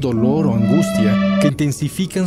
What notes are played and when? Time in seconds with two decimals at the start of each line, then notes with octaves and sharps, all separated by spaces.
0.17 A3
0.37 G3
0.56 G3 E5
0.95 G3 D5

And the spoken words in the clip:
dolor o angustia que intensifican